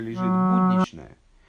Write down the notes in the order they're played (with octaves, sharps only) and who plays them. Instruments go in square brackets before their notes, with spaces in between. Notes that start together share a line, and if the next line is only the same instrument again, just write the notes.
[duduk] F#3